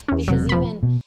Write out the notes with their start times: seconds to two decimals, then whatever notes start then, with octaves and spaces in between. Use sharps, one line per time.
0.08 E2 C#4
0.28 E1 C3 F#3
0.49 F3 B5
0.83 B2